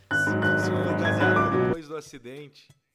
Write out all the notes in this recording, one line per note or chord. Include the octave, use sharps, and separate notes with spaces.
G#1 F#6
G#2 F#3
G#1 F#6
G#2 F#3
G#1
G#2 F#3
G#1 G#6
G#2 F#3 F#6
C#2 D6
B2 F#3